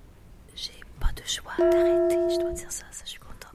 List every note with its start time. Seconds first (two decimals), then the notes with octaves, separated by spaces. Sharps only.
1.59 F4 E5